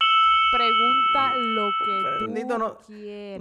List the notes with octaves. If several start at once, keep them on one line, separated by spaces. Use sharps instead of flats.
E6 C#7 E7 F#7 G7